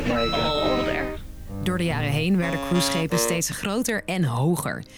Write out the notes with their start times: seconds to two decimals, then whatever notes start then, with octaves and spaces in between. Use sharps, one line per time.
0.15 E6
0.54 G3 D#4
1.48 G2
1.83 A#1 F2
2.41 C#3
2.73 C#3
3.12 A#2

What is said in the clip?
Jamaica. Oh, wat erg. Door de jaren heen werden cruiseschepen steeds groter en hoger.